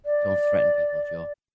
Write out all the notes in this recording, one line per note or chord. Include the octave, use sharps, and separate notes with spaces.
D5